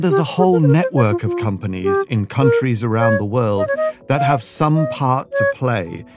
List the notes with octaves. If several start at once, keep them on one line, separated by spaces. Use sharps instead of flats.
G4
G#4
A#4
C5
A#4
C5
C#5
F4
F4
G4
A#4
C#5
D#5
C#5
D#5
F5
D#5
C#5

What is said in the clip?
there's a whole network of companies in countries around the world that have some part to play